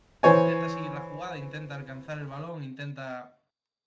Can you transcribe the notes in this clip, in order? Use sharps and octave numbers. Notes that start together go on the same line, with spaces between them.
E3 C5 C#5 G#5